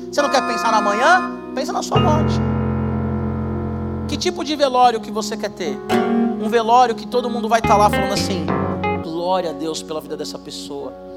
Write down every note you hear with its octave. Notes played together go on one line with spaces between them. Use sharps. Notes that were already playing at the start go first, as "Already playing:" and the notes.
F4 D#6
F1 D#6 F7
G3 A#3 F#4 G#4 F5 F#5
D#2 G#4
C4
F#2 E3
G1 C3
G#4